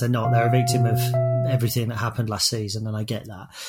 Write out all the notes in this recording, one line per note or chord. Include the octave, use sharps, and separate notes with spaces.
B2 F5
B2
B2 E5